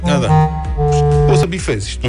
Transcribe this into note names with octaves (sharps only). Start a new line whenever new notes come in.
F3
D#3
D3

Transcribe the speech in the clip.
Da, da. Poți să bifezi, știi?